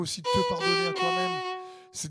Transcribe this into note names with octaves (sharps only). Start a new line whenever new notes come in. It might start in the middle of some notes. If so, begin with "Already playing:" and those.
B4
G4
F#4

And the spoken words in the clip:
aussi te pardonner à toi-même. C'est